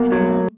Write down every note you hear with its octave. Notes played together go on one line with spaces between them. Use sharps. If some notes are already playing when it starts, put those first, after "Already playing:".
Already playing: B2 A#3
F#3